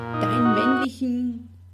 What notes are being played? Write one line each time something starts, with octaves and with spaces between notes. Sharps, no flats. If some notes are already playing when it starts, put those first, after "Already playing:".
Already playing: A#2
D#4
F#4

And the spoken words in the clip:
deinen männlichen